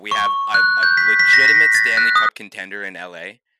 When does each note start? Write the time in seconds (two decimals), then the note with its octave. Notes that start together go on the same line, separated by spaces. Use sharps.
0.11 C#6
0.54 F#6
0.83 G6
0.97 B6
1.19 B6
1.33 A#6
1.48 B6
1.75 A6
1.97 F#6
2.15 D#6